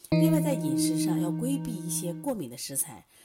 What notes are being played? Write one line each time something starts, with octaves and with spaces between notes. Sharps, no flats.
E3 D#4